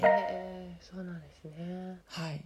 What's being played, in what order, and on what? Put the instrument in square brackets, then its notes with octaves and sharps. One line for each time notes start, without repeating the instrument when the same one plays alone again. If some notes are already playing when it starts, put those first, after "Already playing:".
[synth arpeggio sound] A#4 D#5 F5 A#5